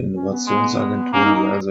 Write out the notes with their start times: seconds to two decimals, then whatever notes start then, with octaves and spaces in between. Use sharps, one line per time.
0.14 C#4
0.31 B3
0.47 G#3
1.13 A#3 C#4
1.24 D#4
1.35 D#4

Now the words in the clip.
Innovationsagenturen, die also